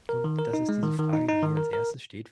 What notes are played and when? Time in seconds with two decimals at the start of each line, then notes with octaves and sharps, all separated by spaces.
0.09 A#4
0.24 D#3
0.39 A#4
0.53 D#4
0.69 G#3
0.83 D#3
0.99 D#3
1.13 D#4
1.29 D#4
1.42 D#3
1.57 A#4
1.73 A#4